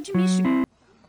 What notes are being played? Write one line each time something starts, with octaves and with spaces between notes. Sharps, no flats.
F#3
C4 E4